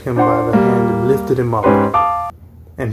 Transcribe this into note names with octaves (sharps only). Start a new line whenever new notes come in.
D4 C5 F#5 C6
G3 A#3
G#2 C#4 G4 B4 C6
F5 A5 D6 D#6